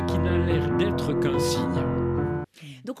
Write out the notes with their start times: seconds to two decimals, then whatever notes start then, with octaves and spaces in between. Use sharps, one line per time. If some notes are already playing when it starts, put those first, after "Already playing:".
Already playing: F2
0.09 F1
0.30 F3
0.50 D3
0.71 F2
0.92 F1
1.13 F3
1.34 D3 B4
1.55 F2
1.76 F1
1.97 F3
2.17 D3